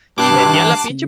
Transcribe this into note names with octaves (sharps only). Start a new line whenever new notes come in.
G2 A5 D6 F#6 C7